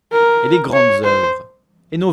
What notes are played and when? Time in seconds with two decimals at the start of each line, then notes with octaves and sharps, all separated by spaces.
0.12 A#4
0.73 C#5
1.04 C5